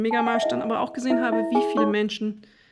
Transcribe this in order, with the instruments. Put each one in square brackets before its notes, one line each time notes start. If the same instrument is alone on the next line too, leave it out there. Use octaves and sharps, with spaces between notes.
[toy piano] A5
G#5
F#5
E5
E4 G#4 B4 D#5
E4 G#4 B4 E5
E4 E5
G#4 G#5
D#4 C#5 C#6